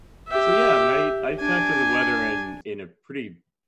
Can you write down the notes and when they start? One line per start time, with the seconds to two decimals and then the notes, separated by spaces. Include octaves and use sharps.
0.28 G4 E5
1.40 D4 G#5